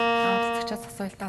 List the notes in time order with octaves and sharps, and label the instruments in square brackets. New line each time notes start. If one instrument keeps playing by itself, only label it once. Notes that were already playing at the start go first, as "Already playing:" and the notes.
Already playing: [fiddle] A#3